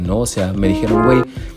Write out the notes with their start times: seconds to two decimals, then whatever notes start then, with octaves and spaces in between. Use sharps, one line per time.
0.65 D#4
0.90 F4 G#4
1.05 A4 B4